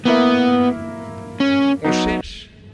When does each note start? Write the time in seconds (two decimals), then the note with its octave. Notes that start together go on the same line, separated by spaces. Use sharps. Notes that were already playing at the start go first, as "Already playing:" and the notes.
0.05 A#3 B3 E4 A#4 E5
1.40 C#4
1.85 F#3 B3 D#4